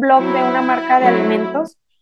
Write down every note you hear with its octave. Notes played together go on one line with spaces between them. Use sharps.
F#3 C4 E4
F#3 A3 C4 E4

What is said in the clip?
blog de una marca de alimentos